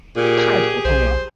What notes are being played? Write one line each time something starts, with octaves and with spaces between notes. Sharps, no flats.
A#2 G4 G#4
B1 C5